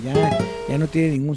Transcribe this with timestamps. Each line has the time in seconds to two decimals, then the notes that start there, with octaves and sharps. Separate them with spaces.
0.15 G#4
0.23 G#5
0.31 E5
0.39 A#4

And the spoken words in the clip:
ya, ya no tiene ningún